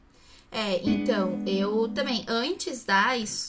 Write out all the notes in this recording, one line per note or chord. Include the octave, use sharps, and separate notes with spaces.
G#3 B3 D4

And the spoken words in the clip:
É, então, eu também, antes da,